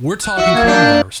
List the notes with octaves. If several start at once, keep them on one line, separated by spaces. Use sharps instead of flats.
F#6
F#4 E5
A#3 G#6
D4 G6